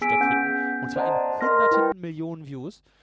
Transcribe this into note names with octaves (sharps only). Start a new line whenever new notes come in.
B3 G#4 G#5 E6 B6 D7
B3 C#4 F#5 G6
C5 D5 D#5 F#5 A5 A#5
A#4 D#5 C6 F6 A#6
E4 B4 G5